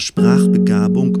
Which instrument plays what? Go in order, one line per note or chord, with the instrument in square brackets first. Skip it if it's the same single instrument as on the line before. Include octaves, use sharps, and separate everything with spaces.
[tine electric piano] F#3 A#3 G#4